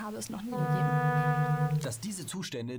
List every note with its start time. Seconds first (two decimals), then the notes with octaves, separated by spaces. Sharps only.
0.52 D3 D#3 B3